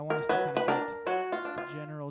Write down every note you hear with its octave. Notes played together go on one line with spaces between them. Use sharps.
A#4
F#3 B4
B4
D4 A#4
F#3 F#4
F4
D4
F4